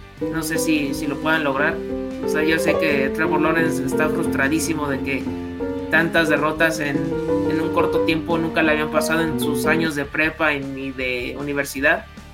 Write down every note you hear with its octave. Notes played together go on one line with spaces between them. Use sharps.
D#3 B4
C4 B4
D#3
C4
G3
C4
G3 A4
A#4
G3 C5
D5
C#5
A3
F3
C3 B4
A3 A#4
F2
C#3
F2
F2
C#4 A#4
G#3
D#3 B4
D#3 C5
E3 B4
A#4
G2 B4
A#4
G2 A#4
A#4
G2 B4
A#3
A#3
A#3 D#5
A#4
B2
A4
G#3 A#4